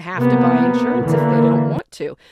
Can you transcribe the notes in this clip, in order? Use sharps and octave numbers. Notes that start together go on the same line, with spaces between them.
C3 A#3 B3
D3 E3 A#3